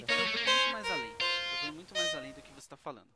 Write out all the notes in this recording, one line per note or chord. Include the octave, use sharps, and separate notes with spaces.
D#4 C#5
F#3
A3
A#3
C#4 C5
A#4
F4 C5
D#5